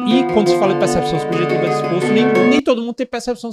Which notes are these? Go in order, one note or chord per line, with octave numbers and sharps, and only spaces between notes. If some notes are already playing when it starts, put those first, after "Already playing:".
Already playing: B3
F3
F3
F3
D3
B3
D3
G#3
D3 G#4
G#3 F#4
D3 G#4
D3 G#4
B2 A4
A3
B2 C#5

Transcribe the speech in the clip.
E quando se fala de percepção subjetiva de esforço, nem, nem todo mundo tem percepção